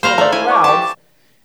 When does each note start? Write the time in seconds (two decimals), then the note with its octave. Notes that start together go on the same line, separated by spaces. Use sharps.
0.03 A#3 F#4 C5 F5 A#5 B5
0.18 A3 D5 A#5
0.32 E4 G#5
0.51 C#6 D6
0.64 E3 G4 A5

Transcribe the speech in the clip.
from the crowds